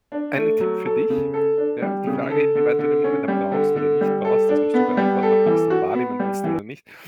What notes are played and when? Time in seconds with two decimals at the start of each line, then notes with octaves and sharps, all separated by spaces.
0.12 D4
0.36 A3
0.60 F#3
0.85 A4
1.10 C#3
1.34 A4
1.58 D4
1.82 G3
2.07 C#3
2.31 A4
2.55 D3
2.79 D3
3.04 C#4
3.28 G3
3.52 D3
3.76 D3
4.01 G3
4.25 A4
4.49 D4
4.74 B3
4.97 G3
5.23 A4
5.46 E3
5.70 F#4
5.94 B3
6.20 G3
6.44 E3